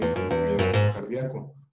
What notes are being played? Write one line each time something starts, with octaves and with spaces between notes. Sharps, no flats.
E2
F#2
E2
F#2
G#2